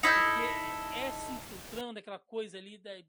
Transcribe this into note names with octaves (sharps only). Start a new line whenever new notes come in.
D#4 E4 A4 G6